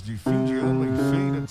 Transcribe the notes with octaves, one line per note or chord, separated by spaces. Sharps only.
C3
C3
C#3